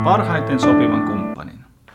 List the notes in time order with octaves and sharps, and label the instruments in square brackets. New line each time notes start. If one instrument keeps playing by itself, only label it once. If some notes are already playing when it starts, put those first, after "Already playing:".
Already playing: [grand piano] A2
D4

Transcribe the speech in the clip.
parhaiten sopivan kumppanin.